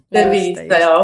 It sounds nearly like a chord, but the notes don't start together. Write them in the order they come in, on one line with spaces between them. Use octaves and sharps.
F#5 F5 G4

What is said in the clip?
Den det, vita, ja.